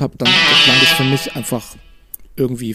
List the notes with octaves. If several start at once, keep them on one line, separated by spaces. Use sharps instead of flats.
F#3
E3
D3
E3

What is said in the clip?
habe, dann da klang das für mich einfach irgendwie